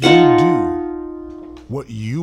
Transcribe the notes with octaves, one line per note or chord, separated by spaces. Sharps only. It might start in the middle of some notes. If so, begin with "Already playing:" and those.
D#4 F4 F#5 A5